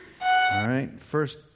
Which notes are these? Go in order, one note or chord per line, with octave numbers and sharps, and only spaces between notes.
F#5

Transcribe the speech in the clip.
All right, first